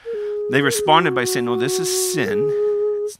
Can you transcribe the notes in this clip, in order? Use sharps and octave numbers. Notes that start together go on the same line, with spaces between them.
A#4
G#4
A#4
G#4
F#4
A#4
G#4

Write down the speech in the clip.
They responded by saying, No, this is sin. It's